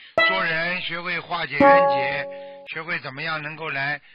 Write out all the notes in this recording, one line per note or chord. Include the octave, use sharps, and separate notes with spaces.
E5
C#4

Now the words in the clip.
做人，学会化解冤结，学会怎么样能够来